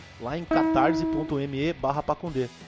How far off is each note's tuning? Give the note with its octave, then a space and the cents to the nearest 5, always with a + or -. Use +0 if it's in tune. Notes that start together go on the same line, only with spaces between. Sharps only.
E4 -45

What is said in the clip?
lá em catarse.me barra pacundê.